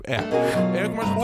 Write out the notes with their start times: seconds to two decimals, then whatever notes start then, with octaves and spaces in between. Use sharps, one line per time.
0.17 A3 D4 A4
0.31 B2 A#3 C#4 F4 F#4 G#4
0.53 B2 F#3 F4
1.02 G2 C3 B4 A#5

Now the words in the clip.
É. Ele é o que mais lutou.